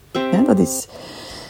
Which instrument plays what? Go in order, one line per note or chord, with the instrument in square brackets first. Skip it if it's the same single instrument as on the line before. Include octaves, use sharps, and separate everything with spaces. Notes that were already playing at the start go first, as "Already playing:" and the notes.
[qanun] C4 G4 E5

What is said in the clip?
Dat is...